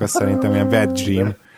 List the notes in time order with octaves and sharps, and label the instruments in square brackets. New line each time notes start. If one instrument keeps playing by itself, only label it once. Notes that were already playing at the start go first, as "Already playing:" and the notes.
[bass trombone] C4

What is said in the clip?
az szerintem ilyen wet dream.